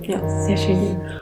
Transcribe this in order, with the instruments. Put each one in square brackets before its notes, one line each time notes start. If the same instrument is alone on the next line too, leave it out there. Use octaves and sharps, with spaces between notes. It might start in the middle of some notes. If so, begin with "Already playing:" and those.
[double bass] F#2 D#3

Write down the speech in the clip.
Ja, Sehr schön.